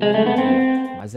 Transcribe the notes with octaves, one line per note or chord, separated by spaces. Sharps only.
G#3
A3
B3
C4